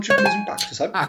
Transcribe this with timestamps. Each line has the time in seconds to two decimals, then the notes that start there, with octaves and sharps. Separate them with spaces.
0.10 C#5
0.18 C5
0.25 G#5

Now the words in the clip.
tive o mesmo impacto, sabe? Ah,